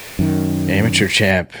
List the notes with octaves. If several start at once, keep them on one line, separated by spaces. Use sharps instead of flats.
F#2 D#3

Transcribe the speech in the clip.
amateur champ.